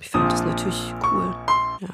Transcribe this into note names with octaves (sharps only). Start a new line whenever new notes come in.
A#1 A#2 F3 C4 D#6
C#6
C6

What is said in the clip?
ich fand das natürlich cool. Ja.